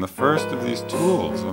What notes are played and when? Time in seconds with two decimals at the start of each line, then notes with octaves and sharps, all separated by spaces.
0.18 G#2 F3 A#4
0.37 B4
0.56 G#2 F3
0.93 A2 F#3 C5
1.30 A2 F#3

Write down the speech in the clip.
the first of these tools or